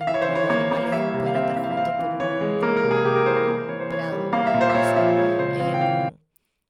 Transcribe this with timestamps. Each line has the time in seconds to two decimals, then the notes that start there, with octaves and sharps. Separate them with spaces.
0.01 F5
0.07 E3 E5
0.14 C#5
0.21 C5
0.29 E3
0.35 C#5
0.50 A#3 C#5
0.71 A#3
0.84 C#5
0.92 G3 E5
1.14 C3
1.26 F5
1.35 C4 E5
1.56 E3 E5
1.64 F5
1.71 E5
1.77 C4 F5
1.99 E3
2.20 E3 C#5
2.41 G#3
2.62 A#3 A#4
2.77 A#4
2.84 C3
2.91 G#4
3.05 C3 G4
3.16 A#4
3.26 E3 C5
3.37 A#4
3.48 A#3
3.69 E3 C#5
3.80 C5
3.90 E3 C#5
4.11 G3
4.33 A#3 F5
4.47 E5
4.54 A#2
4.61 C5
4.70 E5
4.75 A#2 C#5
4.96 F3 E5
5.17 G#3 C#5
5.39 C#3 C5
5.60 C4 F5
5.74 G5
5.81 E3 F5